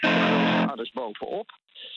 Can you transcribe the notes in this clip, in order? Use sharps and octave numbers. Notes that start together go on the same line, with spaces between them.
F3 A3 C4 D#4